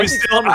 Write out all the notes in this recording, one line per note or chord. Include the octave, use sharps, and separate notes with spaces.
A#6
G#6